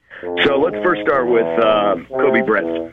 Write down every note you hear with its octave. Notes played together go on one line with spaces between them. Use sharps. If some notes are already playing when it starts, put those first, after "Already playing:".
F2
G#2
E2
C3
E2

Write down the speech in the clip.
So let's first start with uh, Koby Bretz.